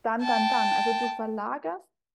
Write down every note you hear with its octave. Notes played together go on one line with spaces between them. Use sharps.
G5 A5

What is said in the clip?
Dann, dann, dann. Also du verlagerst